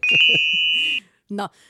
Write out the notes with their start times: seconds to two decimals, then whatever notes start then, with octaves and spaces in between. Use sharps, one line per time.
0.03 D#7
0.09 F7
0.15 E7
0.21 F#7